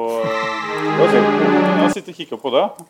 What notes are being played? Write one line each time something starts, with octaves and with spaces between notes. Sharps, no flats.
A5 C6 D6 E6 A#6 B6
D#3 G#4
G#3 G4 G#4
F#3 D4
G#5